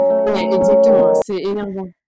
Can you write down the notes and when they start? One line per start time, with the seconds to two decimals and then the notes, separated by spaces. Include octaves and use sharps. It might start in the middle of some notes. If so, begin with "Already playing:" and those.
Already playing: F#3 C#4
0.10 A3
0.35 F#3
0.62 C#4
0.87 D#3